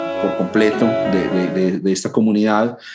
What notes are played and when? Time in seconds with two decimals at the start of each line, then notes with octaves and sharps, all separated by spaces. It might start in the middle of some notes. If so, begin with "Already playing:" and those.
Already playing: C#4 E4
0.12 F#2
0.30 F#2
0.48 G#3
0.55 C#4 E4
0.67 C#3
0.72 F#4
0.79 C#4 E4
0.86 F#2
1.04 D#2 C4 D#4
1.24 G#3
1.30 C#4
1.42 C#3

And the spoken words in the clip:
por completo de, de, de, esta comunidad.